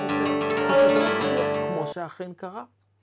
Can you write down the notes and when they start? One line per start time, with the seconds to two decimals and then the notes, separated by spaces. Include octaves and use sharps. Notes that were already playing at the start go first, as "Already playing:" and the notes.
Already playing: D3 A3 G4 A4
0.09 G2
0.25 A3
0.41 G2
0.50 A4
0.57 D3 A#4
0.69 G2 C#4
0.78 D4
0.89 A3
0.95 F4
1.00 E4
1.06 G2
1.21 D3 E4
1.37 G2
1.54 A3